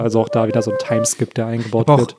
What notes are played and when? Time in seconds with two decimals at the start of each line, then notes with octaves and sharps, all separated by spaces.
0.09 A#4
0.29 D5
0.48 C5
0.67 C5
0.87 D5